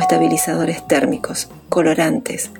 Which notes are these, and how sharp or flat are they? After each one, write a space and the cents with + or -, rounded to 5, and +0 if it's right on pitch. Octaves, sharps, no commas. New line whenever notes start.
F#5 +0 C#6 +0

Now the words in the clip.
estabilizadores térmicos, colorantes,